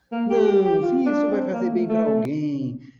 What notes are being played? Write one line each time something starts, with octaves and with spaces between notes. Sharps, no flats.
A#3
G4
G4
G4
F4
D4
C4
A#3
A3
A3
A3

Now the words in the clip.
Não, se isso vai fazer bem para alguém,